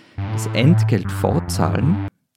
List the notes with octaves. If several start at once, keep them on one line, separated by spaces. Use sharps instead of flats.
G2
A2
G2
F2
F2
G2
G2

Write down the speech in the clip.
das Entgelt fortzahlen